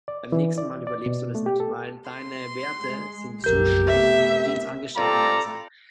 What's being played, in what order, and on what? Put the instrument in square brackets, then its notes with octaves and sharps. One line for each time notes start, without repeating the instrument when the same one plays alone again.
[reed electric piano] D5
E3
D5
D5
B2
A3
G4
A4
[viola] C6
[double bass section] G#3
[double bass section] F#1 B1 F2 [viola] G4 [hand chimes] A#4 G6
[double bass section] C3 A3 B3 [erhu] E5
[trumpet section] G3 C4 F4 A4 D5 A#5